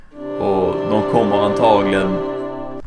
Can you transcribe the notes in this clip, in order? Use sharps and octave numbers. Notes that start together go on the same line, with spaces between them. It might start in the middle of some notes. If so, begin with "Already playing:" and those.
C3 D4 E4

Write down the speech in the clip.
Och de kommer antagligen